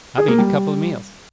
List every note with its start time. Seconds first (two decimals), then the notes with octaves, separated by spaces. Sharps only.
0.18 G#4
0.28 A#3
0.38 G3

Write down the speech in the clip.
I've eaten a couple of meals.